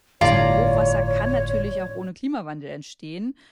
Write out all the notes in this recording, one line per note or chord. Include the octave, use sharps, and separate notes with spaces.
G1 A2 F4 C#5 D5 A#5